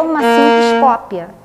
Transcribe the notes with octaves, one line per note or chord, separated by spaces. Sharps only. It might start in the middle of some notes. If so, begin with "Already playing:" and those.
A#3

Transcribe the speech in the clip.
uma simples cópia,